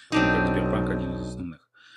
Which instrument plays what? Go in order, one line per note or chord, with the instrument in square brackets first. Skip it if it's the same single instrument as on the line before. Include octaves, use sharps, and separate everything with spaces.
[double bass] B1 [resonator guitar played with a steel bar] C4 D4 D#4